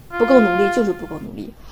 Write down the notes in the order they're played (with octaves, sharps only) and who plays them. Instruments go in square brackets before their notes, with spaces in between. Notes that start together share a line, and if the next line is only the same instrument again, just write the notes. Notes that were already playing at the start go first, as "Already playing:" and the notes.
[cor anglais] F4